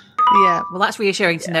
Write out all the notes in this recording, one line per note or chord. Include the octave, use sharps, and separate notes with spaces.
D#6
B5
D6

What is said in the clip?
Yeah. Well, that's reassuring to yeah.